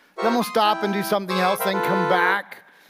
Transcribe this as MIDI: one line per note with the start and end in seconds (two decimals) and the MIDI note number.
0.18 0.34 65
0.18 0.34 67
0.18 0.34 70
0.18 0.34 72
0.18 0.34 76
0.18 0.34 85
0.40 0.56 84
0.40 0.56 87
0.64 1.12 64
0.64 1.12 79
1.29 1.54 68
1.29 1.54 72
1.29 1.54 85
1.29 1.54 86
1.29 1.54 88
1.60 1.69 70
1.60 1.69 72
1.60 1.69 76
1.60 1.69 77
1.60 1.69 79
1.60 1.69 83
1.73 2.31 65
1.73 2.31 69
1.73 2.31 71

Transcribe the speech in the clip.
Then we'll stop and do something else, then come back,